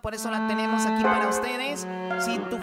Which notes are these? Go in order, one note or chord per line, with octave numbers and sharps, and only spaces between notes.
A3
G#4 C5 F#5
F#3
F5